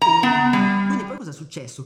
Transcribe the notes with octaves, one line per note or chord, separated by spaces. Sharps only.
A#5
B3
G3